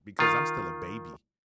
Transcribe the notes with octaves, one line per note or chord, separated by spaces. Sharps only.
D#3 F4